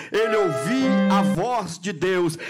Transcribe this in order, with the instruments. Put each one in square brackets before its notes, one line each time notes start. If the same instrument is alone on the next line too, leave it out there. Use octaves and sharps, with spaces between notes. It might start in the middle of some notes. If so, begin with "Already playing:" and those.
[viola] G#4 E5
[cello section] G3 [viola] C5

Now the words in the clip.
Ele ouviu a voz de Deus.